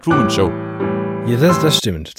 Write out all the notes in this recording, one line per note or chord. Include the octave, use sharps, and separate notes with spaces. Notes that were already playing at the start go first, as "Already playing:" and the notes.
A2 E3 G3 D6 F#6
A2 E3 G3
A2 E3 G3 C6 E6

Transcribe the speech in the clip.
Truman Show. Ja, das, das stimmt.